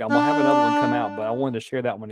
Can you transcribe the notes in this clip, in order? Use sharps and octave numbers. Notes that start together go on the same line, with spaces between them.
D4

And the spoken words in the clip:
I'm going to have another one come out, but I wanted to share that one